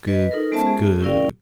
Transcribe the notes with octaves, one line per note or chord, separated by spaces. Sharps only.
B4 D#5
D#4 F4 A4 A#4
G#3 B3 C#4 C5 E5 A5
G#4
C#4 E4 A#4 D5 F5 G5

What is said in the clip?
que, que,